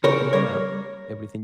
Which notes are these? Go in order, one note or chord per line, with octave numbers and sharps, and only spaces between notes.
C#3 A#4 C#5
G3 A#3 A#4 C#5